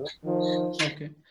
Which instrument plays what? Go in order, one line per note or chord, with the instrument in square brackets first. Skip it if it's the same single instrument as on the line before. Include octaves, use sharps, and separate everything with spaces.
[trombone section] D#3 F3